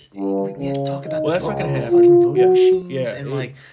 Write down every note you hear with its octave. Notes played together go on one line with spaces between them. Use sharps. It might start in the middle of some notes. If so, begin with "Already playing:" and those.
G2
C#3
D#4
C#2
F4
F#4